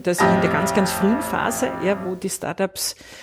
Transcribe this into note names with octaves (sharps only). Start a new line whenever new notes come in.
A1 F2 G4 D#5 A5 A#6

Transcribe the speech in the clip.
dass ich in der ganz, ganz frühen Phase, ja, wo die Startups